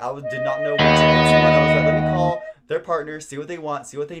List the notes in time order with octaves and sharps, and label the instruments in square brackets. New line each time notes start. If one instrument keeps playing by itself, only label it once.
[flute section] D#5
[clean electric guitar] D#2 [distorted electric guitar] F#5 B5